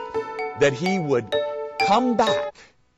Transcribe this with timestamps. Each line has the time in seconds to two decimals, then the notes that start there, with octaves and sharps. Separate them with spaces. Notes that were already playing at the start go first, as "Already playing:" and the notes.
Already playing: A4 B4 A#5
0.14 A4
0.39 F#5
0.86 F#5
1.32 A4 D5
1.80 A4 G5
2.27 G#4 D5